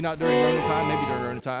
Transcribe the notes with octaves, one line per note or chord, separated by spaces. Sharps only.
B3 D4 F#4 C5
G2 G3 A3 G#4